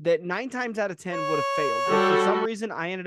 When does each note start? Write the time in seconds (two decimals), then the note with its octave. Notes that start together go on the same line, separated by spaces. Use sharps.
1.12 C#5
1.88 G3 F#4 A4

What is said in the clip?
that nine times out of ten would have failed, but for some reason I ended